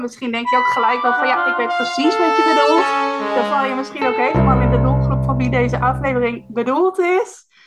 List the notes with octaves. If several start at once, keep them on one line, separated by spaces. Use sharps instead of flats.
B5
D6
F#5
D4
F4
F5
A4
C#4
G#3
A4
C2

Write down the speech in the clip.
Misschien denk je ook gelijk al van ja, ik weet precies wat je bedoelt. Dan val je misschien ook helemaal in de doelgroep van wie deze aflevering bedoeld is.